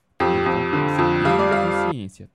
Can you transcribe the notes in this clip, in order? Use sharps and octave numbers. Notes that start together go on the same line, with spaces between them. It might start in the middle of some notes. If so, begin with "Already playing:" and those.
F2 G4
F2
D3
F2
G3 F5
D5
G3 F5